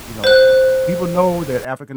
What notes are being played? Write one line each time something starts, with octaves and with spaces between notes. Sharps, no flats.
C5 F#6